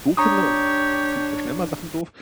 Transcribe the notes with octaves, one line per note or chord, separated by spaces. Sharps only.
D4 G4 C#5 A#5 C#6 D#6